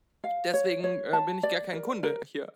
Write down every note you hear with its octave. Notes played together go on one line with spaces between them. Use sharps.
F5
C#5
C#5
A5
D5
A#4
A#4